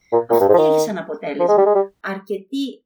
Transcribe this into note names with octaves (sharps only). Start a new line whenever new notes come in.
A#2
A#2
G2
G#2
F3
D#3
F3
G#3
G3
G#3
G3